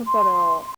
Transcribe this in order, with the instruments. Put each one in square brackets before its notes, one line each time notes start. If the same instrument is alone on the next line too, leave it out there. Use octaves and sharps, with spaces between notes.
[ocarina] C6